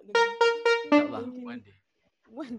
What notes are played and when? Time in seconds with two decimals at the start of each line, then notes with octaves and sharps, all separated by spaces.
0.15 A#4
0.41 A#4
0.65 A#4
0.92 D4